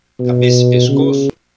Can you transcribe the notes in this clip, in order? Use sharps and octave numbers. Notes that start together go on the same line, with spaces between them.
B2
C#3